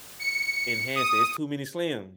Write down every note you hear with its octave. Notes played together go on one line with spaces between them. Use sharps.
C#7
D#6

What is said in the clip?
enhance it. It's too many slims.